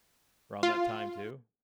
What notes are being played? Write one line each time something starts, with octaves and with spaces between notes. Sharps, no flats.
F4